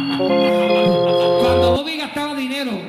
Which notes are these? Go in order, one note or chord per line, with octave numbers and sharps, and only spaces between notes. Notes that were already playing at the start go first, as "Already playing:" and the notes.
Already playing: C#4
F#3
F3 G#3
F3 G#4
G#4
F2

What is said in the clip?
Cuando Bobby gastaba dinero